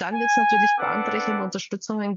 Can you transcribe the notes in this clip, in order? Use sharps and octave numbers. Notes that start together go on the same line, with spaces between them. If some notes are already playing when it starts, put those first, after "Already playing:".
G#5
C4 D4 A4 B4 F#5 D6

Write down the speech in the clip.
dann wird es natürlich bahnbrechende Unterstützungen